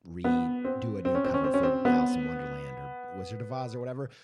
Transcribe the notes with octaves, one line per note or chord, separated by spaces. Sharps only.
B3
C4
C4
C#4
C4
C#4
C4
C#4
C4
B3